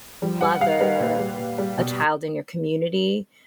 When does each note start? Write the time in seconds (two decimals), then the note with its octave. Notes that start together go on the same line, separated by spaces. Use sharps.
0.22 G3
0.41 G3 F#5
0.60 G3 F5
0.80 G3 B4
1.00 A#2
1.19 G3
1.38 A#2
1.58 G3
1.77 B2